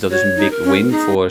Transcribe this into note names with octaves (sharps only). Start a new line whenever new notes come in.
F#4 C#5
D#4
A#4
C#4
D#4 G#4